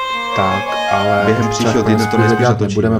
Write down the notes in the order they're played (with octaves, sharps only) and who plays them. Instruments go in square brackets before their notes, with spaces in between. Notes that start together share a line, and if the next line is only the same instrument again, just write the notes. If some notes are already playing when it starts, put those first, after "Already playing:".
Already playing: [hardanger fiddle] C5
[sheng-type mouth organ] A#3
C#5
G#5
[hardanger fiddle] D#5 [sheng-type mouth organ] G#5
[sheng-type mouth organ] F5
F5
F4
G#4
D#4
G#4
F#5
C5